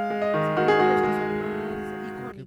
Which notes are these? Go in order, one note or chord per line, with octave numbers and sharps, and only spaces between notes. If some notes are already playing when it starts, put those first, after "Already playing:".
Already playing: G#3 F5
G#3
D#5
D#3
D#3 F#4
G#4
G#3 F#4
G#3